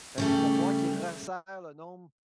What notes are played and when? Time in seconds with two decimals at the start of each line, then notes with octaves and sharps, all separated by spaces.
0.18 C#3 G3 A3